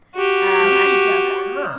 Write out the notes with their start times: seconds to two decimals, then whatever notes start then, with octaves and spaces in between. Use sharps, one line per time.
0.16 F#4 G4